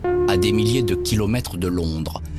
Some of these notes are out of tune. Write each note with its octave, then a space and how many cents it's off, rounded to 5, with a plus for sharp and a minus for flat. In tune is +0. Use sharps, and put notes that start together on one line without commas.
F4 +35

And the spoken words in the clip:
À des milliers de kilomètres de Londres,